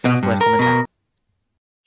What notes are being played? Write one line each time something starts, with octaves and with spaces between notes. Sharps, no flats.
B2
G2
A#4
B2 A#4